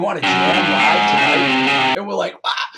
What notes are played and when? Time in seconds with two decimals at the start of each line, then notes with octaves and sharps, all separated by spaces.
0.23 G2
0.27 F#2
0.53 G#2
0.57 G2
0.79 A2
0.87 G#2
1.18 C#3
1.26 D3
1.34 C#3
1.47 C3
1.67 C#3
1.78 C3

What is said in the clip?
want to jam live tonight and we're like ah!